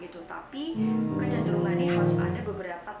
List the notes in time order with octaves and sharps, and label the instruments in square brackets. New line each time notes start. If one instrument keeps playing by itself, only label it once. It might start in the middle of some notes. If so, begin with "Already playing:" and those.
[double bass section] B2 D#3 [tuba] A3
[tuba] G2
F3
[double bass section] A#2 D#3
F#1